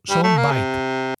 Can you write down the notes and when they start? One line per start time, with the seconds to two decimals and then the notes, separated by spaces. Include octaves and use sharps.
0.10 G3
0.23 A3
0.37 A#3
0.51 C3